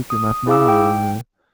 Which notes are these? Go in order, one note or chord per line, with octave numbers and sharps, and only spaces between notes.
D#6
E4 G#4 F5 D6 E6
G5